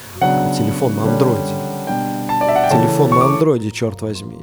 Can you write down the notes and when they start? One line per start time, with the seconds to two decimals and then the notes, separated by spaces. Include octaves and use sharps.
0.21 C#3 F#3 B3 D4 F#5
1.04 D3 G3 C#4
1.87 B2 G3 D4 G5
2.29 A5
2.41 D5
2.49 E5
2.56 F#5
2.64 G5
2.70 C#3 E3 A3 C#4 A5
3.12 C#6
3.21 D6